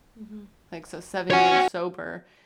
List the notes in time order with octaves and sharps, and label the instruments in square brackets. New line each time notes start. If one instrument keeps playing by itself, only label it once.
[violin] F#4 [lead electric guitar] C#5 G#5